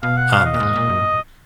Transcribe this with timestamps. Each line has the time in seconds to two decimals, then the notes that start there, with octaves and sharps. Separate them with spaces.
0.03 B2 F5
0.17 F#5
0.32 F5
0.46 D#5
0.54 A#2
0.60 G#2
0.76 A#2
0.90 F#2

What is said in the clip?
Amen.